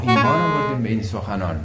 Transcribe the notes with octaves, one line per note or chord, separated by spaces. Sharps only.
F#4
C#4
G#3